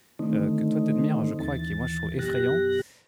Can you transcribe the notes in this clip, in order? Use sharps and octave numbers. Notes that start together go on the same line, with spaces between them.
D3 D#3 A3 C4 D#4
D#2 E3 A6
F#2 B2 G4 F#6 A#6